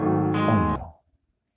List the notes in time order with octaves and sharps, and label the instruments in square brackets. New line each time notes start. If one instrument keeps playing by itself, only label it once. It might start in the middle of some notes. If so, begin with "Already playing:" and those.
Already playing: [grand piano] G#1 G#2 D#3 F#3 A3
[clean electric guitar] G#3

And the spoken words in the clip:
Oh no.